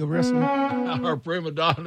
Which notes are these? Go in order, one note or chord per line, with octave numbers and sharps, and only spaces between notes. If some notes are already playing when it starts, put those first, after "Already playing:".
B3
C#4
B3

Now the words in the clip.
of wrestling? our prima donna.